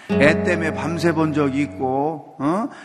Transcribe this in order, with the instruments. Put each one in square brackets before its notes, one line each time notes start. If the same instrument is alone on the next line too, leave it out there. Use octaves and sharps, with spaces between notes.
[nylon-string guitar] F#2 G#3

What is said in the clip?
애 때문에 밤새 본 적이 있고, 어?